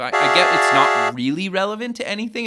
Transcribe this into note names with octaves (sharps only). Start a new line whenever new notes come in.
F#4 G#4 D5 E5 F5 A5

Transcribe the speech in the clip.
I, I get it's not really relevant to anything.